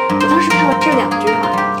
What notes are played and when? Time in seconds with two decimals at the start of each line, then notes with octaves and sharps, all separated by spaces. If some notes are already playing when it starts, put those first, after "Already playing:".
Already playing: C4 A#4
0.09 G2
0.20 C5
0.31 C4
0.50 F3 A#4
0.72 C4
0.81 A#4
0.92 G2
1.11 A#3 G#4
1.27 A#4
1.33 C3
1.43 F4
1.53 G3 G4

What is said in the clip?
我当时看完这两句话，